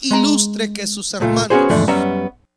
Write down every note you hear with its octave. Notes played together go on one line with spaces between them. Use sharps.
G#3 A#5
C#2 A#2 A3 F4
B3 C#4 F4 F#4 G#4 C5
E2 G#2 D3 F3 A3
F#2 G3 B3 C#4 E5 A#5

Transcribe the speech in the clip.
ilustre que sus hermanos